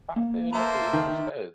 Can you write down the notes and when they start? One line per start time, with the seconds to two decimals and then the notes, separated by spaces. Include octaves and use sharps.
0.16 A#3
0.53 A#3 A4 B4 C5 E5 A#5
0.93 D#3